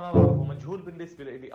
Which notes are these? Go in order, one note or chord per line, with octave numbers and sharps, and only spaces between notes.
F#2 A#2 D3 F3